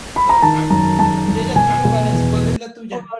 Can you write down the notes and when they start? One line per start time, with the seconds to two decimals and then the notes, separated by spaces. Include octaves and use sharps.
0.16 B5
0.29 A#5
0.42 D#3 A5
0.70 F#2 A#5
0.99 F#2 A5
1.28 F#2
1.56 B2 G#5
1.85 B2
2.13 E2